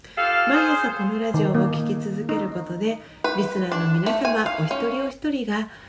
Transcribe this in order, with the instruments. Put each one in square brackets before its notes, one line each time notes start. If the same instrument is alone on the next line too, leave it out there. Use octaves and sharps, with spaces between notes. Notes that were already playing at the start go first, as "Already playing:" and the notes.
[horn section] F4 G4 A4 F5
G#4 C5
[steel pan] D#3
A#3
D#4
[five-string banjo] B4
D4
A3
G#5
F5
C#4